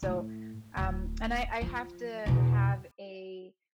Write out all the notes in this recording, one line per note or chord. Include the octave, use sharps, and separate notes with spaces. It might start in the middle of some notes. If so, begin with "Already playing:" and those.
A2
D1
F3
E2 B2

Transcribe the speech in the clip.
So um, and I, I have to have a,